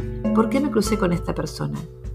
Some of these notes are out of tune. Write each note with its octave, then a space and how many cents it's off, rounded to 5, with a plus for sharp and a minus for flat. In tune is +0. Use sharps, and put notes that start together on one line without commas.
A3 -45 C#5 +0